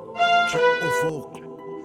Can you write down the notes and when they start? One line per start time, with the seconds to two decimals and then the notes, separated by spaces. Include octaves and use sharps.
0.19 F5
0.58 B4